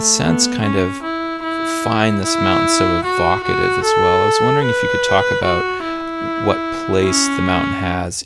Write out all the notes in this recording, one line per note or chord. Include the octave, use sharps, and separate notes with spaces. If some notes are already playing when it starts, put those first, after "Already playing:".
Already playing: A3
B3
C#4
E4
E4
E4
F#4
F#4
A4
B4
F#4
E4
C#4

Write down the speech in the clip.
sense, kind of find this mountain so evocative as well. I was wondering if you could talk about what place the mountain has